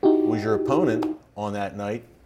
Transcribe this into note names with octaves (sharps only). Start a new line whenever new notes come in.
D#4 E4 F#4 G4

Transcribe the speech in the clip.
was your opponent on that night.